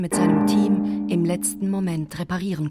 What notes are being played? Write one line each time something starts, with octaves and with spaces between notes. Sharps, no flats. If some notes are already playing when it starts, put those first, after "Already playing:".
G#3 A#3 D4 G4 A#4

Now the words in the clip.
mit seinem Team im letzten Moment reparieren